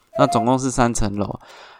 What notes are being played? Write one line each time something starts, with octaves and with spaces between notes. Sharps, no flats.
E5
D#5
F5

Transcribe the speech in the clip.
那总共是三层楼。